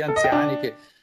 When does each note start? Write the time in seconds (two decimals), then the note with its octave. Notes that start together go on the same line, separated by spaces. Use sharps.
0.08 A4
0.16 D#5
0.24 G5
0.32 D4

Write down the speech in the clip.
anziani che